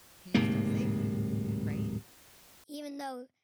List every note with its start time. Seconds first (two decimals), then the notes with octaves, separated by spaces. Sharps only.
0.34 D1 G#2 C3 A#3